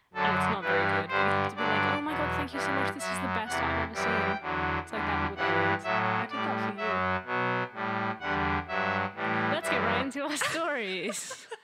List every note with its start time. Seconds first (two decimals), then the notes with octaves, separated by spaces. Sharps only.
0.13 F#2 D3 F#3 A4
0.61 G2 E3 G3 B4
1.08 G2 D3 G3 C5
1.56 G2 D3 F#3 D5
2.04 E2 B2 F#3
2.51 G2 E3 G3
2.99 F#2 F#3 E5
3.45 E2 C3 E3 F#5
3.93 F#2 E3 G3 G5
4.40 E2 D3 F#3
4.88 E2 D3 G3
5.36 G2 E3 G3 F#5
5.83 A2 F#3 E5
6.30 A2 G3 D5
6.77 F#2 F#3 E5
7.25 B2 F#3
7.73 A2 G3
8.20 E2 D3 G3 F#5
8.67 G2 F#3 E5
9.15 A2 E3 G3
9.62 F#2 E3 G3 E5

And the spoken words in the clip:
and it's not very good, but you have to be like, "Oh my god, thank you so much! This is the best art I've ever seen." It's like that, but with aliens. I did that for you. Let's get right into our stories.